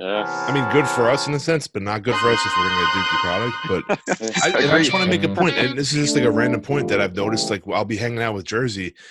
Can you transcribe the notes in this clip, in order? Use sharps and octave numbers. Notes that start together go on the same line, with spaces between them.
C3 E3 B3 A#4 C#5 A5
A#5 C6 D#6 F#6 G6
G5
D4 G5
C2 D5
G2
C#4
A3 D4
F2 D3 G3 A3 F4
C#3 E3 G#3 A3 G4